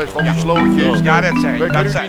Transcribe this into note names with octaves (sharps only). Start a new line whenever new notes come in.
E3
G3 B3 E4
E3
B3 D4
D3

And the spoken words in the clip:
eens van die Ja. slootjes. Ja, dat zei ik, Weet dat je ik.